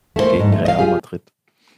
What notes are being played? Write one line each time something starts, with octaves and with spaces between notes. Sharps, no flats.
A3 A#3 G4 C5
F2 G#2
A3
D#5 F5
F4 G4 G#4 F5